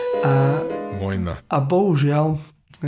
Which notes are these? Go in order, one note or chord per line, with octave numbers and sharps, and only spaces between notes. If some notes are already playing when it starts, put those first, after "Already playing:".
Already playing: B4
G#3 D4 F4
E3
G#3 D4 F4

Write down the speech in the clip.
a, Vojna. a bohužiaľ